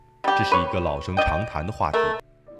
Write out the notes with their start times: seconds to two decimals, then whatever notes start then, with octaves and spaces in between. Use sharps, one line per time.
0.24 G3 G4
0.52 B4 C#5
1.17 D5 D#5 G5
1.93 A3 A#4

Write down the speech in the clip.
这是一个老生常谈的话题。